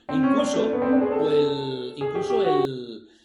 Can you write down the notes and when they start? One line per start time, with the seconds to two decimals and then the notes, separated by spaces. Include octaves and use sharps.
0.09 C4
0.23 C#4
0.38 D4
0.53 A3
0.73 B3
0.82 C4
0.92 D4
1.01 G#4
1.12 A4
1.27 A4
2.01 G#4
2.15 G4
2.30 G4
2.45 F#4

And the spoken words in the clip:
Incluso el, incluso el,